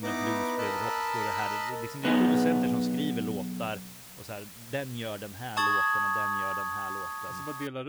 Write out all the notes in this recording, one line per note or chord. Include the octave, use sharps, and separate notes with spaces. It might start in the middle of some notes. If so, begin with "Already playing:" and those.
B3 D#4 E4 B4 A#5 D6
A#4 D#5 A5 B5 E6 F#6
B1 B3 D#4 G#4
A5 C#6 D#6 G#6 A6 F#7